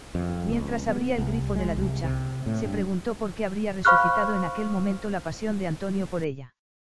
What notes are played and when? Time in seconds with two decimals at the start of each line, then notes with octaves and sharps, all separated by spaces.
0.15 F2
0.50 C#2
0.89 B3
1.18 C2
1.55 G#3
1.77 C2
2.04 C3
2.46 A2
2.64 G2
3.85 C5 F5 B5 C#6 F6 F#6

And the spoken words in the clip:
Mientras abría el grifo de la ducha, se preguntó por qué habría resucitado en aquel momento la pasión de Antonio por ella.